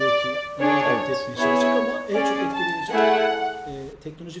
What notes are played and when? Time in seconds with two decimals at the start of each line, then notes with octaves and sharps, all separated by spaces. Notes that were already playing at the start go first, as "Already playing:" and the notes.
Already playing: D5
0.60 D4 G#4 C#5
1.37 B3 E4 G#4 C#5
2.14 C#4 G#4 D5
2.53 A5
2.91 A3 E4 G#4 F#5